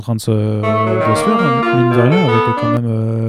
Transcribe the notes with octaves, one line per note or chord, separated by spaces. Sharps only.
A3
F#3
D#3
A#3
A#3
F4
B2
A4
B3
D4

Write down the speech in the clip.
train de se, de se faire, hein, mine de rien, avec quand même